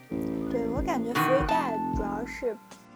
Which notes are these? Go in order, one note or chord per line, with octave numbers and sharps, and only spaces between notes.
A1
B2 D#3 E3
F1 A5